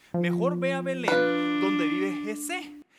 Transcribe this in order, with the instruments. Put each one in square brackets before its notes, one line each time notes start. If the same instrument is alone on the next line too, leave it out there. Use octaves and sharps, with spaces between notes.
[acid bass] F3
[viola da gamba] D4 [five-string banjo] F4 B4